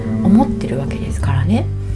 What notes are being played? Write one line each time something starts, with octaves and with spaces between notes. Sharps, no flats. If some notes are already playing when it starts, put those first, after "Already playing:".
Already playing: A2 G3 A#3
G3
A#3